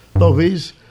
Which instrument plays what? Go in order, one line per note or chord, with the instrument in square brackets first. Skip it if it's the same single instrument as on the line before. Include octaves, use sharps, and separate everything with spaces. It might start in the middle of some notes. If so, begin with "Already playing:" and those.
[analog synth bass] G2